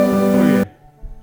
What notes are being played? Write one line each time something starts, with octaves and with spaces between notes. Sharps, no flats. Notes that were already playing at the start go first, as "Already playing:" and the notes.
Already playing: G3 B3 D5
G3
B3